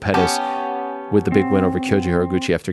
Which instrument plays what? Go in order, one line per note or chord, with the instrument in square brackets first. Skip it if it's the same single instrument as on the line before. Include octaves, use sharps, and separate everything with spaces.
[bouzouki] B3 C#4 G4 [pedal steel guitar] A5 G6
[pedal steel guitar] C4